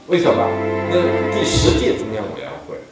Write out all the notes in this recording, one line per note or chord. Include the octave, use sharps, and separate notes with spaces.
G2 C4 E4 F4 A4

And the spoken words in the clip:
为什么？那第十届中央委员会